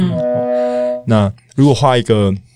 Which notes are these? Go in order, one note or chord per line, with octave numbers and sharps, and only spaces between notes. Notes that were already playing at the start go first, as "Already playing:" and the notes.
B3 D#5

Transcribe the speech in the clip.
嗯哦，那如果画一个